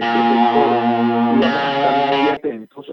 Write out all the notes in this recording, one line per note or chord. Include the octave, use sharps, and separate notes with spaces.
A#2
C#3
C#3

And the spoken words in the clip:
este sector y vamos a estar muy atentos